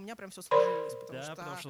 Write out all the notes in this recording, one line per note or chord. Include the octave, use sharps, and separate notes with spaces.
A#4 C5 D5 B5 C6